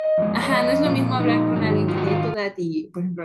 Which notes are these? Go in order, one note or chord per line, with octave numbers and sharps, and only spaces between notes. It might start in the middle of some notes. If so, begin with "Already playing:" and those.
Already playing: D#5
F2 F3 G#3
C#5
F2 F3 D#5
A#2 F3 G#3 F4
A#2 F3 G#3 D#4
G#2 D#3 F#3
G#2 D#3 F#3 F4
F#4
F4